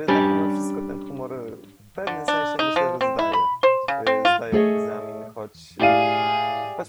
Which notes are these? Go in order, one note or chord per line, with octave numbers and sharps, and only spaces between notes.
G3 C#4 D4 G4
D3
D4
D#4
F3
C4
E4
B5
C5
C#3
C4
F4
A3 G#4 C#5 D#5
A2 G4 G#4 D5 F5 D#7